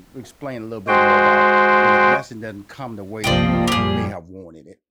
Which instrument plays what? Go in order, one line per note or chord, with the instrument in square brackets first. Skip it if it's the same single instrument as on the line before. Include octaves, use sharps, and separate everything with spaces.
[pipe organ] G#3 F#4 C5 G5
[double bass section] G1 C2 C3 [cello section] F3 A#3 [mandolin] D5 D#5 G5
[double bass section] F#2 A#2 G3 [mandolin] G4 G#4